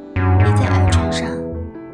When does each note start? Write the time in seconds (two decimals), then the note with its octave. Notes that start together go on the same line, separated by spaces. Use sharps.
0.16 F#2
0.40 G#2
0.63 F#2
0.87 E2